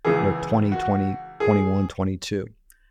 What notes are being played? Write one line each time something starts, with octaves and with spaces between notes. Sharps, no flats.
C#2 C#3 E3 G#4
F#4
G#4